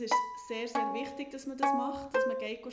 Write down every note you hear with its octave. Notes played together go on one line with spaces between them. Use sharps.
B5
C#4
C#4
C5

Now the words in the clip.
ist sehr, sehr wichtig, dass man das macht, dass man geht